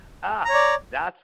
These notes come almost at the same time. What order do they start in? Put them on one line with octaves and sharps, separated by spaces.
A#5 C#5 D5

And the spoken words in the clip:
ah, that's